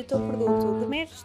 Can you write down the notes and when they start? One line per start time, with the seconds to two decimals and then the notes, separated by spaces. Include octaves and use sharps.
0.13 A2
0.47 A3